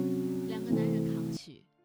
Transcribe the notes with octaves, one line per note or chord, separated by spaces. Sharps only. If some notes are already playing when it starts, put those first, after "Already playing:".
Already playing: C3 F#3 C#4 F#4
C3 E3 A3 C4